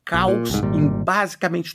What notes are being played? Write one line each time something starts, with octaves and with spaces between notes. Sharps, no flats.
B1
A#2
C2 G#2
G#1 A#2 G3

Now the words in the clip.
caos em basicamente